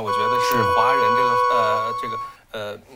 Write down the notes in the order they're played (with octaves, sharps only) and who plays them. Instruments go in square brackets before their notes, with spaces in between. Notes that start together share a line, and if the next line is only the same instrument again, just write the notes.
[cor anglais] B4 [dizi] C#6